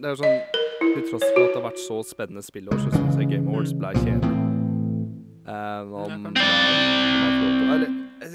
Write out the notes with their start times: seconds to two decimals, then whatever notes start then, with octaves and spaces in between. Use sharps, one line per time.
0.23 D#5
0.54 A#4
0.81 E4
1.22 C#5
1.36 F#4
2.71 C#3 G#3
2.92 C#3 E3 G#3
3.94 C2 A#2 F3
4.22 A2 E3 C4
6.36 C4 D5